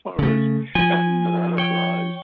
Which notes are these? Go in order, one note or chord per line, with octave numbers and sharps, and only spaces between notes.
C#3 A3
F3 G#5
C#5 G5